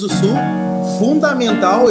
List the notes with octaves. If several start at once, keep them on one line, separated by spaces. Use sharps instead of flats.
D3 D#3 F#3 A#3 C#4 D#4
C#5 D5 F#5 G#5
G#3 A#3 D4 D5 F5